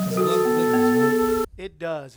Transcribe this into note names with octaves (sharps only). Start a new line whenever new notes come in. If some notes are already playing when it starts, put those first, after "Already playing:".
Already playing: F#3
A#4
F#4 A4
B3
B3
G#4
G#4